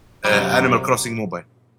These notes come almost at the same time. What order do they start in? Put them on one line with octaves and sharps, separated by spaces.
G3 F#3 C3 F#2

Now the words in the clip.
Animal Crossing موبايل